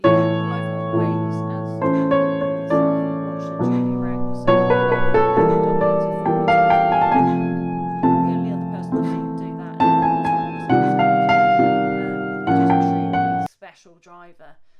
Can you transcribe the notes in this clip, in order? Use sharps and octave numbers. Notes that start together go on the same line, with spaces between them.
A2 E3 A3 C#5
A2 E3 A3
E3 A3 C#4 C5
C#5
C#5
E3 A3 C#4 D5
B2 F#3 B3
B2 F#3 B3 C#5
B4
B4
A4
E3 G3 A#3 A4
D5
E3 G3 A#3 G5
F5
G5
G#5
A5
C3 F3 A3 C4 G#5
C3 F3 A3 C4 A5
E3 A3 C4
E3 A3 C4 A5
G#5
G#5
C3 D#3 G3 F#5
F5
F5
C3 D#3 G3
A2 F3 A#3 C#4 F#5
G5
F#5